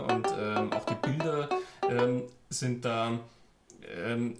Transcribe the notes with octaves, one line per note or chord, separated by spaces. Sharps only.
F#4
G4
F#4
E4
E4
D4
E4
F#4
G4
B4